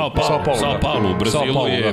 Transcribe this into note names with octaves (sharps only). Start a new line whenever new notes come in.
A4 A#4 C#5 F5 A5
G1
G1 D#2 A#6
E1 A#2 G#3 B5
F#4 E5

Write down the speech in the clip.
Sao Paulo, Sao Paulo, Sao Paulo. Da. u Brazilu Paulo, je da.